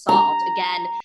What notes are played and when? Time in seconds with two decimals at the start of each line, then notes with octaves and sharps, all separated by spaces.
0.09 A#5